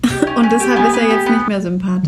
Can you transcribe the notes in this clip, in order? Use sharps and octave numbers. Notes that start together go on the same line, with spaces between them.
G4
C#4
C#4
G4
B3 G#5
B3
G4
B3